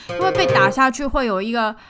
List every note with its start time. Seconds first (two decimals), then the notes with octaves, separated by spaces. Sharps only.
0.09 F3
0.21 D#3
0.35 C#3 F3
0.49 C3 D#3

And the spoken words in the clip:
因为被打下去会有一个